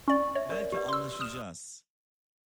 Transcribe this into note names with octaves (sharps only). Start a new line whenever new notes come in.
C#4 D5 C#6
C#5 E5
A#4 D5
G4 B4 D5
C6 E6
D#6 F6 E7